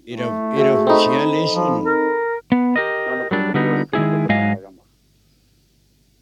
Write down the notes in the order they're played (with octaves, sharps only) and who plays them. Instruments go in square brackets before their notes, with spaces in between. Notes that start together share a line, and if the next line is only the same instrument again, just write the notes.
[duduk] A3
[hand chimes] F#4 G#4 E5
[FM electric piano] C4 D#4 [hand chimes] A4 B5
[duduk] F3
A#4
[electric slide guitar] B3
G4 A#4 D#5
F#3 G3 D4
D3 G3 B3 D#4
D#3 G#3 E4 G#4
G#2 F#3 G#3 D#5 F5 G#5